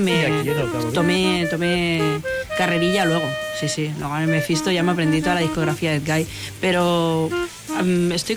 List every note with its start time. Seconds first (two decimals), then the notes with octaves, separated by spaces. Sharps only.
0.08 A#4
0.28 G#4
0.47 A#4
0.62 F4
0.72 D#4
0.97 D4
1.22 D#4
1.41 D5
1.60 C5
1.98 G#4
2.24 C5
2.49 D#5
4.27 D5
4.52 D#4
4.77 D4
5.02 D4
5.21 D4
5.40 D#4
5.59 F4
7.30 F4
7.68 D#4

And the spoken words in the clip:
me tomé, tomé carrerilla luego. Sí, sí. Luego en Mefisto ya me aprendí toda la discografía de Edguy. Pero. Estoy